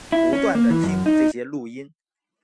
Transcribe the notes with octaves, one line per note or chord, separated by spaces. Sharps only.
E4
C#4
A#3
E3
F#2
D#4